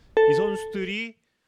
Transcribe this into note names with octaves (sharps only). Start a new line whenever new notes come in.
A4